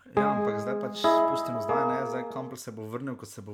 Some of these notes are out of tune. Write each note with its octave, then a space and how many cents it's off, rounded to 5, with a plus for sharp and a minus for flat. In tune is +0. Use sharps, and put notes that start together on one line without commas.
G#3 +0 G#4 -15
E4 +0 G#4 +10 D#5 +0
A#3 +0 G#4 +30